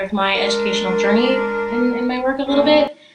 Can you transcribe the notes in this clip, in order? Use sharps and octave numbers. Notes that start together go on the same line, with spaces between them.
G#3 D4 A#4
C3 A#3 C4 C#4 A4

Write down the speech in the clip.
of my educational journey in, in my work a little bit.